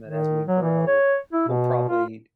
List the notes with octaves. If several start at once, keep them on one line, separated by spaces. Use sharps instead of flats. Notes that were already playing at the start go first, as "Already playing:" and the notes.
D#3
F#3
E3
C#5
E4
B2
F4